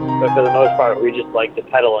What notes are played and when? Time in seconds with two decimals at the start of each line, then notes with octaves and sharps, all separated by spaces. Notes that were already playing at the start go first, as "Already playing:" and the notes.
Already playing: C3 D#3
0.08 A#5
0.27 G#5
0.46 G5
0.65 F5